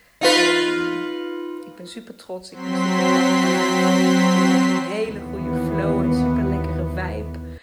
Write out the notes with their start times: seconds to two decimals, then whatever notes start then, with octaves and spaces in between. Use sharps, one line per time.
0.21 D#4 F4 B4
2.50 F#3 C4 C6 B6
5.06 D#2 E3 B3